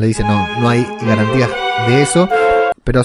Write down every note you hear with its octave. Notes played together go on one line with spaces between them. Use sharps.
G#3 G#5
A3 G4 C5
G4 B4 F#5
E4 A4 C5 C#5 F5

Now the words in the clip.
le dice no, no hay garantías de eso, pero